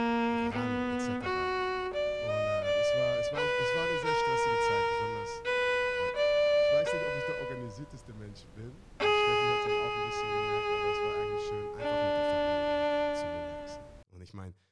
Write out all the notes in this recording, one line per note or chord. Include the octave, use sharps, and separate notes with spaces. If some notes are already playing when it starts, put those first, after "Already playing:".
Already playing: A#3
B3
F#4
D5
D#5
D5
B4
A#4
B4
D5
B4
G#4
G#4
D4